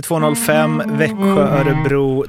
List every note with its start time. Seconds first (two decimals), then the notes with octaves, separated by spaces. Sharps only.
0.19 A#3
0.51 A#3
0.84 A3
1.16 G3
1.49 D#3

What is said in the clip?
2.05, Växjö-Örebro